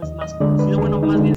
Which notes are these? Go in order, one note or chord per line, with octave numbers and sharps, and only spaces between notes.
D#2 D#5
D#5
D3 G#3 D5
B4
D#2 G#4
D#4
D3 G#3